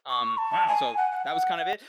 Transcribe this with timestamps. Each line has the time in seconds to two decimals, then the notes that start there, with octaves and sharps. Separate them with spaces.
0.09 C#6
0.38 A5
0.68 G#5
0.97 F#5
1.12 F#5
1.26 F#5
1.56 F#5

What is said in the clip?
Um, wow. So that was kind of it.